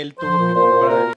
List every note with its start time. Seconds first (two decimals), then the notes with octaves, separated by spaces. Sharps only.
0.20 F3 C5
0.38 A#2
0.55 A#2 C5
0.71 A#2
0.89 A#2 A#4